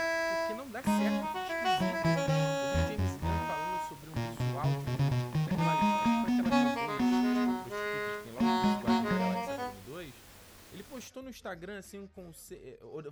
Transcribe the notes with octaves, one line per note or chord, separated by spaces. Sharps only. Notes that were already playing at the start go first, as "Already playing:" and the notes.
Already playing: E4
G#3 D#4
C#4
C#4
D#4
F#4
E4
F#4
F#3 E4
E4
E3 E4
C#4
D#3 C#4
E2
F#2
E2 D#4
A#2
B2
C#3
B2
C#3
B2
D#3
F#3
E3 D#4
G#3
A#3
B3
A#3
B3 C#4
C#4
A#3
G#3
F#3 B3
F#3
G#3
G#3
F#3
G#3
F#3 A#3
G#3
F#3 A#3
G#3
F#3
A#3
A#3
C#4
B3